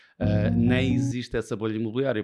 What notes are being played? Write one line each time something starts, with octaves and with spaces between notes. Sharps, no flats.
A#1 G#2 F3 B3
A#3
B3
B2 C#4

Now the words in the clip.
Uh, nem existe essa bolha imobiliária.